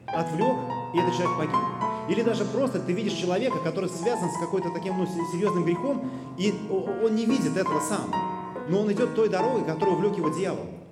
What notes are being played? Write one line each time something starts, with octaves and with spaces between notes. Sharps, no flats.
G5
B3 G#5
A5
B2
A#5
B2 A#5
C#6
F#3
C6
A3 B5
C3
C3
E3
C4 C6
E3
G#5
A5
A#5
E3 B5
A#5
A3
G#5
F#3 B5
C6
A#3
B5
C3
D#3
A#3
D#3
C6
D#3 B5
F#3 A#5
B3
D#3
D#3 A5
G3 A5
B3 C6